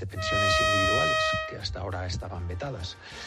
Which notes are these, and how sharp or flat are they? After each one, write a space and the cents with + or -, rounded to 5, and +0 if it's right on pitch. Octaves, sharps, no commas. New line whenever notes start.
D#5 +25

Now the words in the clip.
de pensiones individuales, que hasta ahora estaban vetadas.